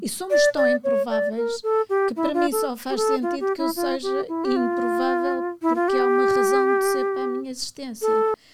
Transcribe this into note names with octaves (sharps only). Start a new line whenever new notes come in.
D5
D5
C#5
D5
A#4
A4
G4
E4
F4
A4
G4
A4
F4
G4
E4
F4
G4
E4
G4
F4
E4
F4
G4
A4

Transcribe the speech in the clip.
E somos tão improváveis que para mim só faz sentido que eu seja improvável porque há uma razão de ser para a minha existência.